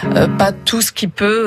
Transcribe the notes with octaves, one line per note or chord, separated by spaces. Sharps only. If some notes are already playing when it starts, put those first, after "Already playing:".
F#2 C#3 G#3